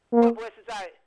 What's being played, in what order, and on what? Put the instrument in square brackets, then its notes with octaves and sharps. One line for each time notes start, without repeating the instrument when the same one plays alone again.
[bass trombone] A#3